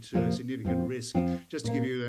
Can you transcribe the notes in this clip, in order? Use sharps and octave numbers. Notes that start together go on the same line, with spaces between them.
F2 C3 F3 A#3
F2 F3 C4
F2 F3 C4
A#2 A#3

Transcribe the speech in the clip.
to a significant risk. Just to give you